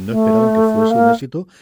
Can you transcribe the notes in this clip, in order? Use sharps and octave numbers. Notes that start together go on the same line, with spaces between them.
A3
A#3